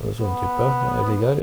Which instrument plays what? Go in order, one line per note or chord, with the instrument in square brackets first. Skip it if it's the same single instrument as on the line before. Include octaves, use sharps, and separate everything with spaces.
[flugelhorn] B3